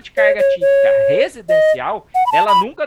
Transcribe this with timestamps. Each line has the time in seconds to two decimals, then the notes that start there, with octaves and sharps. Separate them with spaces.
0.17 C#5
0.39 C#5
0.61 C#5
1.49 D#5
2.15 F#5
2.26 B5
2.32 A5
2.48 B5